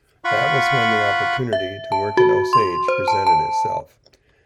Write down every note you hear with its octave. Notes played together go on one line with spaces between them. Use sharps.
F4 F#5 B5 C#6
E5
A5
F#4
C6
C5
A5
A5